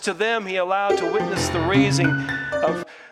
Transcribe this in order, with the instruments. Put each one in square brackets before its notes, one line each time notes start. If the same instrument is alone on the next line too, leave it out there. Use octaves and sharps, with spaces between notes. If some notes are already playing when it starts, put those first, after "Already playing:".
[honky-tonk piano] G4
F3
F1
C#3
F#6
A6
D5
F3